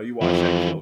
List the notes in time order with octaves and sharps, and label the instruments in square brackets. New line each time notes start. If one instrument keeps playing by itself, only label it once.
[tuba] F2 [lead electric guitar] E3 F4